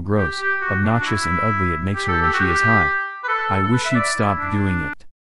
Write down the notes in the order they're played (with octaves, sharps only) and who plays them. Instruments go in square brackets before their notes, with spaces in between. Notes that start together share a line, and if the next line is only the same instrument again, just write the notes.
[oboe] G4
G4
F#4
D4
F#4
E4
G4
A4
G4
F#4
G4
B4
A4
A4
A4
B4
E5
D5
E4
D4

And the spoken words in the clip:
gross, obnoxious and ugly it makes her when she is high. I wish she'd stop doing it.